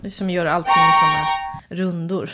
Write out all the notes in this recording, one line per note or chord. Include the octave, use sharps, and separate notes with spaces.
G5 A#5 C#6